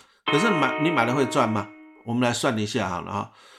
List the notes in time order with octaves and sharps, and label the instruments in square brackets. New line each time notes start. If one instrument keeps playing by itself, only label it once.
[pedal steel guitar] D#4 F#4 A4 C6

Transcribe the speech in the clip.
可是买你买了会赚吗？我们来算一下好了哈，